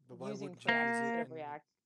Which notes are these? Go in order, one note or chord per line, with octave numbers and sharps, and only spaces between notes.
A#3